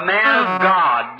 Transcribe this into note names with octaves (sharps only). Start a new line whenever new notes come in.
C#4
B3
F#3
F#3